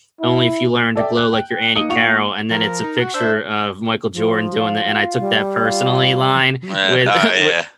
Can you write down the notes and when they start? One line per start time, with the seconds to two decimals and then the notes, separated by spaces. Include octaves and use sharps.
0.21 E4
0.96 A4 D5 E5 G5
1.17 F#6
1.33 G5
1.75 A#3 D#4 D#6 C#7 D#7
1.89 A#3 F4 F#5 C#6 F7
2.51 F3 A#4
2.84 D#4
3.00 F#4
3.14 D4 C5 E5
4.13 F3
4.59 F4
5.20 G3
5.64 F4